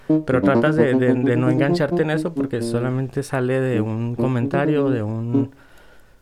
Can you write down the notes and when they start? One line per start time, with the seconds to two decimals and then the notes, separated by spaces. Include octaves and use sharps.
0.09 D#3
0.32 F2
0.42 G2
0.54 A#2
0.66 D#3
0.78 A#2
0.92 C3
1.07 C3
1.22 C#3
1.34 D#3
1.46 D#3
1.56 D#3
1.68 F3
1.91 F3
2.13 D#3
2.36 C#3
2.59 A#2
3.73 G#2
4.18 A#2
4.42 C#3
4.53 F3
4.64 D#3
4.76 C#3
5.33 C#3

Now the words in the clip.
pero tratas de, de, no engancharte en eso porque solamente sale de un comentario, de un